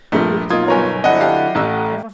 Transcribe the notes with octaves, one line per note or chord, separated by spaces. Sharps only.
A#1 G2 F3 A3
B1 A#3 D#4 F4 D#6 G#6
G1 B3 A#4 C#5 G#5
D3 D4 E4 D#5 F#5
G4 F5 A5
A1 A3 E6